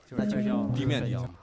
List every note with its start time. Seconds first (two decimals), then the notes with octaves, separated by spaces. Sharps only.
0.18 G#3
0.36 G#3
0.52 C#4
0.69 B2
0.87 B2
1.03 B2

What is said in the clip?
那就是地面技巧摔跤嘛。